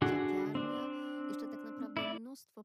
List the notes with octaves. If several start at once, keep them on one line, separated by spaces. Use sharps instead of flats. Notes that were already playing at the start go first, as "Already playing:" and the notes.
D3 D4 F#4 G#4
C4 D4
E4 D5